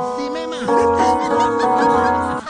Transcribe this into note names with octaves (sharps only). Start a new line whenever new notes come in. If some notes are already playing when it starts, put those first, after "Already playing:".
Already playing: G#3 B3
A#3 C#4
B3 D#4
A#3 C#4
B3 D#4
A#3 C#4
G#3 B3